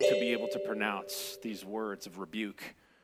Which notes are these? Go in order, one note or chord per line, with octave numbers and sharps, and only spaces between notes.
G4 G#4 B4 C5 D5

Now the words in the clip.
to be able to pronounce these words of rebuke.